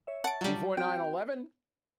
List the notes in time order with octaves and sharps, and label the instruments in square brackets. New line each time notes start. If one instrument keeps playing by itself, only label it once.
[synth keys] C#5 E5
[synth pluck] F#5 D7 [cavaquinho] A5
[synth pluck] F#3 G3 [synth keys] F4 D5
[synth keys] C4 F#4 [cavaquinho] G5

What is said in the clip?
before 9/11,